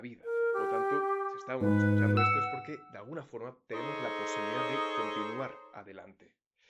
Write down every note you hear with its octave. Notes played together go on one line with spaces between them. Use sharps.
A#4
G4
G#2 B4
F#5 E6
D#4 G#4 A4 C5 C#5 D#5